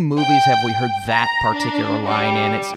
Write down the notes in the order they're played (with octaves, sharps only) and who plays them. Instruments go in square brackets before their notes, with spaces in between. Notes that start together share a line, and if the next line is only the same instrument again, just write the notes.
[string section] G5
A#5
D4
G3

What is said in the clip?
movies have we heard that particular line in? It's, it